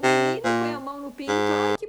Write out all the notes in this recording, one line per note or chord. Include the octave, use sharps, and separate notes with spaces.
C3
A#2
G#2